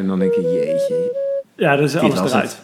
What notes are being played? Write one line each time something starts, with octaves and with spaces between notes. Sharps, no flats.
B4
A#4
B4
C#5
B4
C#5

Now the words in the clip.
En dan denk je, jeetje, ja, dat is Dit alles eruit.